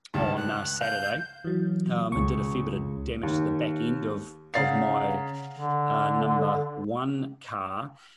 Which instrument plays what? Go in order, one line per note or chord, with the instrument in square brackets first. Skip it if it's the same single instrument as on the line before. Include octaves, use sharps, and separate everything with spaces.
[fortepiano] C#2 G2 [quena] A5
[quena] F#6
[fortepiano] F5 [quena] G6
[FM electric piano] E3 F#3
[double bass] C#2 [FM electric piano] C#6
[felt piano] D#2
[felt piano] C#3 A6 C7 [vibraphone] F5 F#5 A#5
[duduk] D3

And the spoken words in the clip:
on uh, Saturday um, and did a fair bit of damage to the back end of of my uh, number one car.